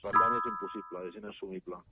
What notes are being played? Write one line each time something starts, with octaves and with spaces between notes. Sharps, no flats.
B5 D#6 E6 G#6